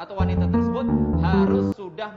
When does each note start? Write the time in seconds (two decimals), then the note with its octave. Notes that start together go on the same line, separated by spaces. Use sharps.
0.20 F2
0.37 F2
0.54 A#3
0.89 D2
1.13 E2
1.33 G3
1.47 G2